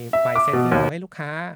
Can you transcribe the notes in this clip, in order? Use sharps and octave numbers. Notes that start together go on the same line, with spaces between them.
E5
D6
B2
D#2